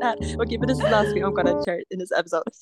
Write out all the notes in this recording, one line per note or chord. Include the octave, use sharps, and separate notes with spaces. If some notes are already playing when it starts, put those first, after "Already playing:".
Already playing: G#3 D4
D#2
D3
G#3
D4